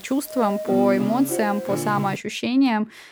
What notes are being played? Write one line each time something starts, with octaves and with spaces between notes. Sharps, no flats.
D#5
B2 F3 B3
C#3 D4
E4 F#4 C5
A#2 D3
C#3